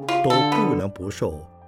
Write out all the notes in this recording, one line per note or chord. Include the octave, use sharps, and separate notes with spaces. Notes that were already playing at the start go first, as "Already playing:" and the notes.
Already playing: C#3
F4
D3 A4
B3